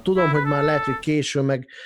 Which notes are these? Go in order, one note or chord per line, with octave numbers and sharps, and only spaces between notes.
E4
B4
A4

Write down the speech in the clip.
Tudom, hogy már lehet, hogy késő, meg,